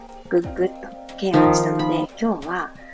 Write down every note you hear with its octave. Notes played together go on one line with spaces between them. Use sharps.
D#3 F3
B5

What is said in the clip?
ぐっぐっとケアしたので、今日は